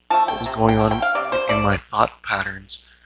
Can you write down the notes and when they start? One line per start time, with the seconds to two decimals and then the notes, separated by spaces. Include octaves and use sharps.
0.10 F3 A3 A5
0.28 G5
0.46 C3
0.69 G5
0.79 A3
0.91 G5
1.02 F5
1.15 C3 D5
1.32 C5
1.49 A3 D5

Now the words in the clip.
What was going on in my thought patterns